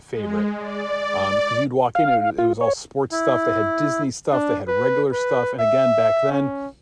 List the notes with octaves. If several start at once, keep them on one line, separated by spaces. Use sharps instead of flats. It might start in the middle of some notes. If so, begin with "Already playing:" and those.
G#3
D5
F5
F4
C#5
E4
D4
B4
B4
E5
C#4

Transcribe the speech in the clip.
favorite. Because um, you'd walk in, it, it was all sports stuff. They had Disney stuff, they had regular stuff, and again, back then,